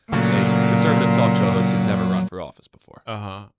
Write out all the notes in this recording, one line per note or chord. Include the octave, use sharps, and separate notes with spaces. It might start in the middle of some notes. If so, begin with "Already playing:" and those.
A#2 C#3 F#3 A3